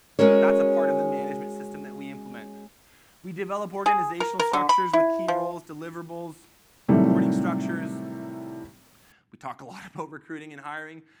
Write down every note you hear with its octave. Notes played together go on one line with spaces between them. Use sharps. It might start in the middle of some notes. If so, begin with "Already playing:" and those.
G#3 C#4 F#4 A#4 C#5
G#4
A#4
A#4
D3
B5
E4
F3
A2 C3 D#3 F#3 G3 A3